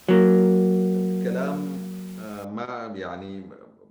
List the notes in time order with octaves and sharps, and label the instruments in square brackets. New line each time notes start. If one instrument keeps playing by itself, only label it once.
[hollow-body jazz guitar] F#3 A#3